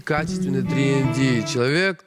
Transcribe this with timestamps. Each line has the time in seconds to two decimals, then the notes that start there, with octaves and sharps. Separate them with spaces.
0.18 E3
0.28 F#3
0.66 E3 D4
1.04 D3 E4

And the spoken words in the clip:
качественный 3ND человек,